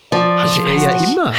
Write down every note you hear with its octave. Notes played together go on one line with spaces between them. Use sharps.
F3 D5
F#4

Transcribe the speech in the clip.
er weiß ja nicht. immer.